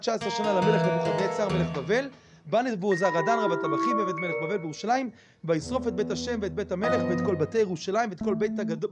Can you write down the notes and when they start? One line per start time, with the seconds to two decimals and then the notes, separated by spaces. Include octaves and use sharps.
0.21 A#3
0.44 D#4
0.62 E3
0.84 A#3
1.05 G#3
1.18 A4
1.49 E2
2.92 A#6
3.04 B5
3.18 G4
3.31 F6
3.47 E4
3.64 C#6
3.91 D5
4.18 C#7
4.32 A#4
5.58 E2
6.84 G2 F3 B3 D#5
8.21 A3